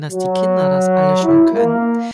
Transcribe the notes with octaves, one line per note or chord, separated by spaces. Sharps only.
F#3
E4
A#3